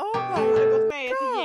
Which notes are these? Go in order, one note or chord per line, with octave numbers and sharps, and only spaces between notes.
B2 G4
A3
B2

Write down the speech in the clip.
Oh my Han har gått med i ett god!